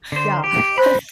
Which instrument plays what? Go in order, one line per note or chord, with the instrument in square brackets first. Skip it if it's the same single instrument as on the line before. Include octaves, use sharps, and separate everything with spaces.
[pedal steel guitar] D3 C5
G4
[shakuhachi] C5 [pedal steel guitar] B5 F#6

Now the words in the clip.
Ja.